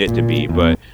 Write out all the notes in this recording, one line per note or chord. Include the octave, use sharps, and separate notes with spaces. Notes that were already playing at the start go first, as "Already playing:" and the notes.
A#2
E2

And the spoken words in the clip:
it to be. But